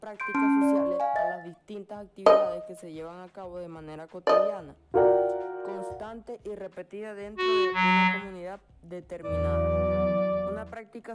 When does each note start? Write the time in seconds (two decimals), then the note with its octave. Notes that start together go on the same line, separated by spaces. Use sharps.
0.20 C6 G6 D7
0.34 C#4 A5 C6 F6 D7
0.61 D5
0.75 C#6
1.00 F5 G#5
1.16 D#5 E5 A6
2.26 D#5
4.27 D5 D#5
4.94 F4 F#4 A#4 D5 F#5 G5
7.38 F#4
7.74 F#3
9.24 E2 F#3 D5